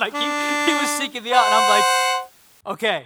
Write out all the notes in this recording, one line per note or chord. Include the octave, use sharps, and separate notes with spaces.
D4
C5 F#5